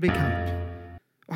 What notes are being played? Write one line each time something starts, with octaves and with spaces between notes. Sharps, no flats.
F2